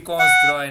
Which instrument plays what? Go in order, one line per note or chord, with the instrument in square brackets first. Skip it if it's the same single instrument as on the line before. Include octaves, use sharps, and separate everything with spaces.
[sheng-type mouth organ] F#5